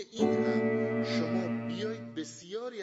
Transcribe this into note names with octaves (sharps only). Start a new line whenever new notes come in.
A#2 A3 D4 F#4